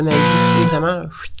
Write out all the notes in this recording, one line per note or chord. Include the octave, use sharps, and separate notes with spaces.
A#2 F3 B4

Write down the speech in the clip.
ma vie, tu sais vraiment